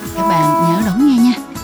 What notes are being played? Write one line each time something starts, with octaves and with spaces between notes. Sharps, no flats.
E4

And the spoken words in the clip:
các bạn nhớ đón nghe nha.